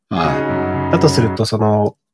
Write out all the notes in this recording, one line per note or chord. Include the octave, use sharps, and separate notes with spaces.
G#4
C#3 D#4 F#4
F#2
C#3
F#3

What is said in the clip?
はい。だとすると、その、